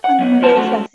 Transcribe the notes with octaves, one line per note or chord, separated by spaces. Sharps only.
F#5
F#3 B3
D2 F3 C5 A5
F#2 A3 F#4